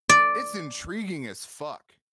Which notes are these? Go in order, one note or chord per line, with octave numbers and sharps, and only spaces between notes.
D5